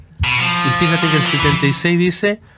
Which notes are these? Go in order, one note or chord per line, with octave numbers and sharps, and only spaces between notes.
B2
F3
F3
E3
E3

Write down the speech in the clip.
Y fíjate que el 76 dice,